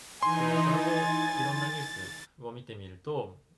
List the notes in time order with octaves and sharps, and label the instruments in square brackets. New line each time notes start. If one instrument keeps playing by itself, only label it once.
[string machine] E3 D#4 [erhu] G#5 [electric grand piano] C6
[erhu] G#5 [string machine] A6